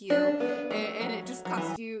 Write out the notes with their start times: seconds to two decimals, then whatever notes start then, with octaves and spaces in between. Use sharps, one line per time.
0.10 D4
0.40 B3
0.71 A3
1.01 F#3
1.45 F#3
1.57 E3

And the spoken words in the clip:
you and, and it just costs you